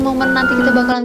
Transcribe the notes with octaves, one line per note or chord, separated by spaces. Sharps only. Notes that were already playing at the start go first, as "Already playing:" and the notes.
Already playing: A3
F#3 F#6
F6
B3
F#6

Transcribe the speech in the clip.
momen nanti kita bakalan